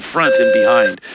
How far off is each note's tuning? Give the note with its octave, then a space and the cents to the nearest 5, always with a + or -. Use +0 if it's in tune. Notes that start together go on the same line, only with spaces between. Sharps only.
C5 +20